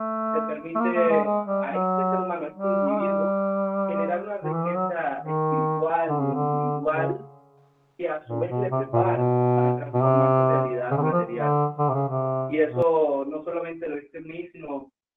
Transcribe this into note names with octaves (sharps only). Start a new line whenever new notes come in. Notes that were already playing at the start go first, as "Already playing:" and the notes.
Already playing: A3
A3
A#3
A3
G#3
G#3
G3
F#3
G3
G#3
G3
D#3
E3
F3
F#3
D#3
D3
C#3
D3
C#3
A#2
B2
C3
A#2
A#2
B2
B2
C3
C#3
D3
D#3
F3
D3
D3
C3
C#3
C3
B2